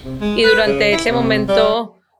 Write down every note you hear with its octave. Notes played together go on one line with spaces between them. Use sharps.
C3
G#3
B4
C#3
E4
C3
G3